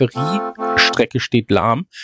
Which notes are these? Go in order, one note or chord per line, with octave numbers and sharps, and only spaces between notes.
A3 C4 F4 A4
A3 C4 F4 A4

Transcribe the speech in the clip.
Peripheriestrecke steht lahm